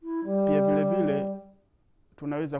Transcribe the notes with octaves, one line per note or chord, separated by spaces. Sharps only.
E4
G3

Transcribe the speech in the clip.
pia vile vile tunaweza